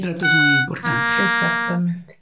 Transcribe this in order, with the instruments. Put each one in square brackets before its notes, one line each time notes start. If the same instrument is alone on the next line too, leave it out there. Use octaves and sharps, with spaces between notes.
[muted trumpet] F#5
A#3